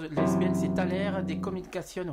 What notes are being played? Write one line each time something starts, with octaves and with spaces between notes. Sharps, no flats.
F#2 C3 E3